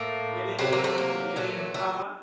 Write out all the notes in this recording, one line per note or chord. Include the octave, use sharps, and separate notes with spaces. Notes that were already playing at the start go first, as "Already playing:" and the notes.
Already playing: A2 A3 A#3
C3 F#3 A3 C4
A#3
A3
A#3
A#2 F#3 A3
A3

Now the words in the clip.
ලෙඩේ දෝෂයක් තියෙන්නේ. ලෙඩේ හැදුනාම